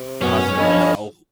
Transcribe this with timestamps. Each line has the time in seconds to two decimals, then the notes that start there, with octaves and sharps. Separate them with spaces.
0.21 F#2 B2 B3 C#4
0.58 G2 F3 A4 D#5 G#5 B5